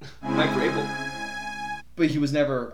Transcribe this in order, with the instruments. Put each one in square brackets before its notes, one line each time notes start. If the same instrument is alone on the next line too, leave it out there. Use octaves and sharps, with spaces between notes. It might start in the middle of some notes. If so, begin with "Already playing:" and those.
[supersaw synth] C#3 G#3 C4 E4 G#5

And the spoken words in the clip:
Mike Vrabel. but he was never.